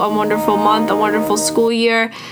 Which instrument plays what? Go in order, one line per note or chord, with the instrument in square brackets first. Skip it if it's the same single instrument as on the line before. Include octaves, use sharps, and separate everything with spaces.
[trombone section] D#2 D#4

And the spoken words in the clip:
a wonderful month, a wonderful school year,